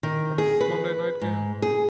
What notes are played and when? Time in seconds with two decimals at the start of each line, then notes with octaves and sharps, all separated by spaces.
0.03 D#3
0.38 G#4
0.61 B4
1.21 G#2
1.62 G#4